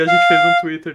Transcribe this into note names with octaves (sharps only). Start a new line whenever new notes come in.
F5